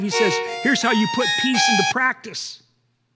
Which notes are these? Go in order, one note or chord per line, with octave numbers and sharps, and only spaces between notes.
F#4 A#4
F5
A#5
G#5 A#6
G5 G#5